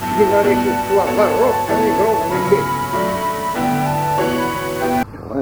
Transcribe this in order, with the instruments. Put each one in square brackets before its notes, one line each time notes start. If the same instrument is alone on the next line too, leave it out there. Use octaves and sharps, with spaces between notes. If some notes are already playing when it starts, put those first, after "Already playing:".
Already playing: [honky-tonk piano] A2 F#3 B3 E4 G4 [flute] A5
[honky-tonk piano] B2 G3 B3 F#4
B3 F#4 A4 C#5
E3 B3 E4 A4 C#5
[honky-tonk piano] C#3 F#3 C#4 [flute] B5
[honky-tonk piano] F#3 A3 D4
[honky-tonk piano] D3 G3 B3 E4 B4 [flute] G5
[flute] A5
[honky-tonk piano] E3 B3 F#4 C#5
[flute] B5
[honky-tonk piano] B3 E4 G4 B4 [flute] G5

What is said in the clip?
ги нарече с това варосани гробници. Това